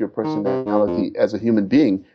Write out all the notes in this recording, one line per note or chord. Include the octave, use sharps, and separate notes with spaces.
D#3
C3
G#2
F2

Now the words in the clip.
your personality as a human being